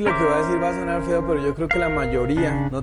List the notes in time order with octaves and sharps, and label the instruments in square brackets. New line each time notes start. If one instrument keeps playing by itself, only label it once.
[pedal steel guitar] C#4 A#4 C5 E5 D6
A#4 F5
C#3 D4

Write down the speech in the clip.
lo que voy a decir va a sonar feo, pero yo creo que la mayoría, no